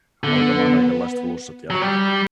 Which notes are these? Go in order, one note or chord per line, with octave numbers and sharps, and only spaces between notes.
D3 B3
F#3
G3